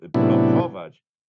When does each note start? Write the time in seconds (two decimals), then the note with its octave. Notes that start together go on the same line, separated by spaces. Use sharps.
0.14 A2 C3 F#3 B3 D4 E4